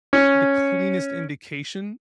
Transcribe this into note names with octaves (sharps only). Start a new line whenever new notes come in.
C#4